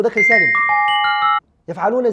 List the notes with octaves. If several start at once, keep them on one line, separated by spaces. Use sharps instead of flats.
C7
A#6
D6
G#5
F#7
F6
E6